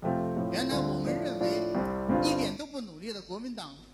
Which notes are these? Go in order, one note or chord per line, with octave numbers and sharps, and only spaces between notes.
F2 C3 A3 C4 F4
A2 F3 C4
D2 D3 G3 C4 F4
A2 F3 D4
A2 F3 D4 F4
C2 C3 G3 C4
G1 G2 G3 C4 F4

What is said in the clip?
原来我们认为一点都不努力的国民党，